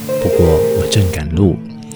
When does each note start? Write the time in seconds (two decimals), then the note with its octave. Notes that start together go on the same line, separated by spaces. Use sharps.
0.09 C5
0.21 A#4
0.33 G#4
0.43 G4 A#4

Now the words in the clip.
不过我正赶路，